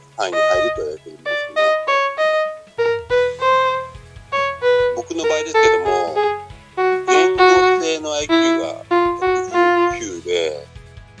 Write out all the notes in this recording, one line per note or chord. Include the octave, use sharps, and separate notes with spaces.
D#5
D5
D#5
C#5
D#5
A#4
B4
C5
C#5
B4
A#4
A4
G#4
G#4
F#4
F#4
F#4
E4
F4
F#4
F4